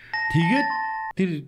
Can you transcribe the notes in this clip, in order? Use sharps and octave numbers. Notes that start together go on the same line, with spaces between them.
A5 A#6
A5
A6
C6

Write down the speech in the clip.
тэгээд тэр